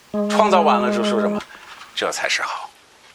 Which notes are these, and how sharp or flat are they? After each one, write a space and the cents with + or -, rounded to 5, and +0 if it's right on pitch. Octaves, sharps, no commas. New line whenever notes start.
G#3 +0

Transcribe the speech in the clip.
创造完了就说什么？这才是好，